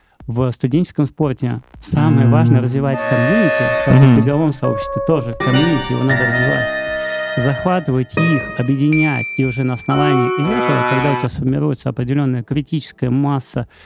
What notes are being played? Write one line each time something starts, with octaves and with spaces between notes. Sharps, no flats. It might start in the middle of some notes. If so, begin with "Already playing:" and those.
A#2
C#5 D#5 A5
C#5
G3 D6 A#6
D5 F#5 G5 A#5
C2 A6 A#6
D#5
D#5
D7
F#4 E6
B2